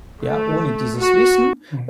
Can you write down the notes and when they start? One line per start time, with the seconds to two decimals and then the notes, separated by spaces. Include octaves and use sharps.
0.24 A3
0.98 F#4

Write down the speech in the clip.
Ja, ohne dieses Wissen, mhm.